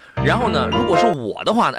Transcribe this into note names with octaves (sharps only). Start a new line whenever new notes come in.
C2
F2 A3
G#1 A#3 F4 B5 F7
F4 A4 C5 D#5 F5